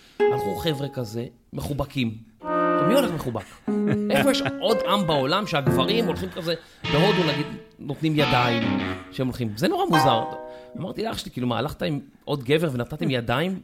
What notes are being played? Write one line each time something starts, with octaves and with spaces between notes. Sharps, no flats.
G#4
F3 D4 D#4
G#3
C#4
C5
F2
E3 D#4 E4 A4
B3 A4
C#4
G2 C3
F#2
B2 D#4 G5 C6